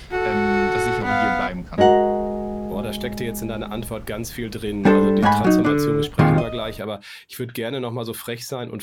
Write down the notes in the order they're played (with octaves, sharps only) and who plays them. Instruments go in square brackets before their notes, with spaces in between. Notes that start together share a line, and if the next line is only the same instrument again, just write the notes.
[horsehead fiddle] F#4 A4
B3 F5
[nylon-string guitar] G#3 F#4 A#4 F#5
[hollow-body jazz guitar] G3 D4 A4 C5
G#2 G#3 A3 G#5 B5
F#3 D#4
D3 D4
F2 A#2 D#3 F3 G#3
D#5